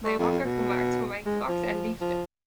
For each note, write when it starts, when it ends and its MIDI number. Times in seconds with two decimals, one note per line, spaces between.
0.05 0.15 57
0.19 0.39 41
0.45 1.14 47
1.26 1.40 56
1.48 1.92 53
2.01 2.24 53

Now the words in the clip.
mij wakker gemaakt voor mijn kracht en liefde.